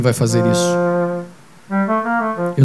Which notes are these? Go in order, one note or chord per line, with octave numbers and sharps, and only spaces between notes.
F3
G3
A3
A#3
A3
F3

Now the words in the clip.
vai fazer isso. Eu